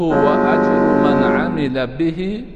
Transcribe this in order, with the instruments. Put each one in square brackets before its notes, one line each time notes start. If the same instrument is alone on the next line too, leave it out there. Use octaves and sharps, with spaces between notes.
[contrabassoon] G1 [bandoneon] F3 F#3 G#3